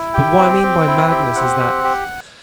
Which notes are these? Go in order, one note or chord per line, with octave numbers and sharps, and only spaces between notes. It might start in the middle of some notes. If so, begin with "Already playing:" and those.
Already playing: E4
G4 G5
C4
C4
E4
G4
C4 F#5
G4
G4